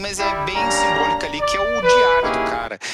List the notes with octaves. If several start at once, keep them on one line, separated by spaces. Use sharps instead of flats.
G3 E4
G3 A#3 C#4 D4 A#5
D5
B4
A#3 C#4 D#4 E4 G4 G#4